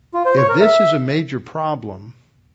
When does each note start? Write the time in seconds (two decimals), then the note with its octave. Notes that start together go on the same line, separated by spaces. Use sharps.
0.14 F4
0.26 C5
0.37 C#5
0.49 A#4
0.61 E5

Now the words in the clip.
if this is a major problem